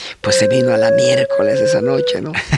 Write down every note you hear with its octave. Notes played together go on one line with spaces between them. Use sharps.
C5
C#5
C#5
C5
B4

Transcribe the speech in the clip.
pues se vino a la miércoles esa noche, ¿no?